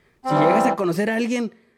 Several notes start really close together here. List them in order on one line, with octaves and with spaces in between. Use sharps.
C4 G3 E3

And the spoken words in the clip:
si llegas a conocer a alguien,